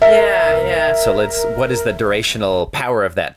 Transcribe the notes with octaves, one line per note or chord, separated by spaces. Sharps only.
A#4 E5